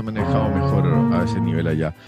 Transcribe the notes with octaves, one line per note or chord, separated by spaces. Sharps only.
F2 C#3 C4
C#4
A2 A#3